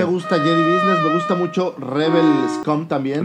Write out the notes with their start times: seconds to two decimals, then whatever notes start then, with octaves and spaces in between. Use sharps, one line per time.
0.24 D#5
2.04 D#4 F#4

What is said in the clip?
me gusta Jedi Business, me gusta mucho Rebel Scum también.